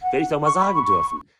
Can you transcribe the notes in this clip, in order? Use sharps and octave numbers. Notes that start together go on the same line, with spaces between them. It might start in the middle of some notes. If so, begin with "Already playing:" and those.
F#5
C#6
B5
C#6
C#6